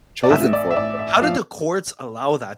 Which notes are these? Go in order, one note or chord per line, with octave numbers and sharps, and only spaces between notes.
D5
A1 E5
D5
E5
A1 D5
E5
F3 F5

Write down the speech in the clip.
How did- chosen for her. How did the courts allow that?